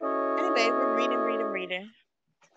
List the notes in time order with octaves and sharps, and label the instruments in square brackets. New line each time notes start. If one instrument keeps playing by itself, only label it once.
[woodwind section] C#4 E4 F#4 A4 C#5 D#5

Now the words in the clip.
Anyway, we're reading, reading, reading.